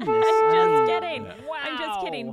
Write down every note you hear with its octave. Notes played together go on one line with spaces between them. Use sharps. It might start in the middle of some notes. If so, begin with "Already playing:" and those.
A4